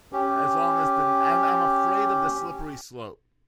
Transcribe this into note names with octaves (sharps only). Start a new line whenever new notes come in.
C#4 G4